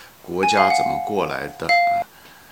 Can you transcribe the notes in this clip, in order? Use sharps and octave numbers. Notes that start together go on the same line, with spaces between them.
G#5
F5
F#5
F5